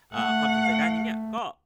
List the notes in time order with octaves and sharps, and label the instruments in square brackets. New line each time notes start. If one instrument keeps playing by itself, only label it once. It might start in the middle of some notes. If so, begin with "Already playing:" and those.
[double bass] A3 [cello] F#5